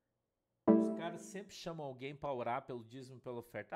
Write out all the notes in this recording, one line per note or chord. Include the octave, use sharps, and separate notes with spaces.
G3 A3 E4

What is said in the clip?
Os caras sempre chamam alguém para orar pelo dízimo pela oferta.